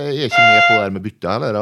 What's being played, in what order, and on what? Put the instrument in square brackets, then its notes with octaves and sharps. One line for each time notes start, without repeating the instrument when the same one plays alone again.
[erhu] F5